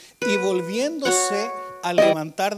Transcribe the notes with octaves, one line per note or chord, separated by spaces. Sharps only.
B4
F#4 C#5 F#5
G3 E4 D5 D#5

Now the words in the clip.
y volviéndose a levantar